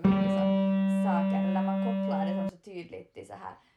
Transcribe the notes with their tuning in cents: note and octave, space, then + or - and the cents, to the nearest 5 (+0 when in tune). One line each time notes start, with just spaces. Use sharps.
G3 -20